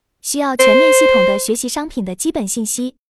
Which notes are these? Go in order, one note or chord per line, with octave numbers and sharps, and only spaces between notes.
C5